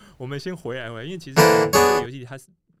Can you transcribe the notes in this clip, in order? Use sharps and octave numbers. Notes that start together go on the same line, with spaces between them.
D3 E3 A#3 D4 B4 C5
B3 D4 G#4 C#5